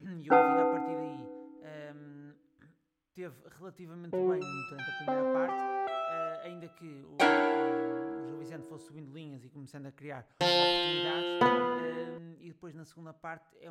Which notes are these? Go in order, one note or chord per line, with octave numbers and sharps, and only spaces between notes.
C#4 D#4 B4 F#5 A5 D#6
F#3
E6
G5
C4
G4
E5
D4 E4 A#4 C#5 F#5 G5
F3
B3 B4